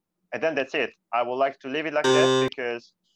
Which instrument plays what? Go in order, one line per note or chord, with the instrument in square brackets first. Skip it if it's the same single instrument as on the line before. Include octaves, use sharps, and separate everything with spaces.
[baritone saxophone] C3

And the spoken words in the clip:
and then that's it. I would like to leave it like that because